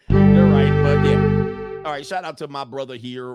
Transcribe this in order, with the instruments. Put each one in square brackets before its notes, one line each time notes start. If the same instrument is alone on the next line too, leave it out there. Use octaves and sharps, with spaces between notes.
[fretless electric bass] G1 G3 [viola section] G4 A4